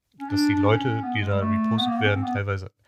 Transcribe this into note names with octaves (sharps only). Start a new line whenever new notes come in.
C#4
D4
D4
C#4
B3
G#3
G3
A3
B3
A#3
B3
C#4
C4
B3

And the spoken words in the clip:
dass die Leute, die da repostet werden, teilweise